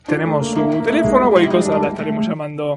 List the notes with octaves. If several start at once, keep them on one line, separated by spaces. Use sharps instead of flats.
D4 F4
A3
A#3
A#3 E4
E4
A#3
A3 E4
G#3
G3
G#3
F4
G3 E4
D#4
G#3
D4
G3
D4
G#3
A#3
G3
A3
G#3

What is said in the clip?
tenemos su teléfono, cualquier cosa la estaremos llamando.